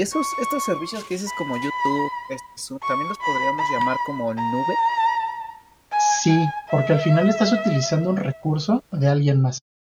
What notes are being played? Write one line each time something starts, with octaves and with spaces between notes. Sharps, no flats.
C#6
B5
C#6
B5
B5
A#5
G#5
G#5
E5